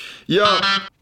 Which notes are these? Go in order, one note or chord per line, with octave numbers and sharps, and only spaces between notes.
F#3
G3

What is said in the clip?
Il y a